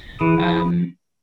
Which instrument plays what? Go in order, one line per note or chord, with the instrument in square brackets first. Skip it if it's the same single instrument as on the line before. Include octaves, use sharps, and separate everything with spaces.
[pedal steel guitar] E3 [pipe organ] E4 G#4